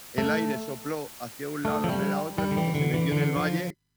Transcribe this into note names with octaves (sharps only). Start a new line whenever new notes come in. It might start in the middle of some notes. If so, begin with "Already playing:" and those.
A3
A3
F3
G3
G3
D3
E3
D3
E3
D3
F3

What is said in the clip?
el aire sopló hacia un lado en vez de a otro, entonces se metió en el valle,